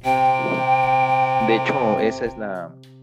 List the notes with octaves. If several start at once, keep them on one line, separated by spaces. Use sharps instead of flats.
C3 G5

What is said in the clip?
De hecho, esa es la,